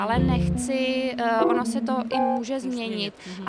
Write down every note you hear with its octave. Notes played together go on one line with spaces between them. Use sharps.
A#1 D#2 D3 F3
B3
E4 F4 G4 B4 F5 C#6
A3 A#3
C5 G5 G#5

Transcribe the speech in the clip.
ale mhm. nechci, uh, ono se to i může změnit, mm.